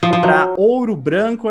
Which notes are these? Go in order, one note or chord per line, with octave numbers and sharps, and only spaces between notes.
F3
F3
F#3